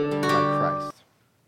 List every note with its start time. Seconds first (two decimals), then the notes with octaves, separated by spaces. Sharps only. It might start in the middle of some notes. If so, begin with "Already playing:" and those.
Already playing: D3 D4 A4
0.11 G3
0.23 F#4
0.29 D3 G4